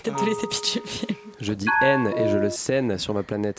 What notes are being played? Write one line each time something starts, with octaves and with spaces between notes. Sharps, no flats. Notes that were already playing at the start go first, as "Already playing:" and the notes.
G#4 A#5 D#6
A5 A#5 C#6 F#6 G#6 D#7
F4 D#5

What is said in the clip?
peut-être te Ah. laisser pitcher le film. Je dis haine et je le scène sur ma planète.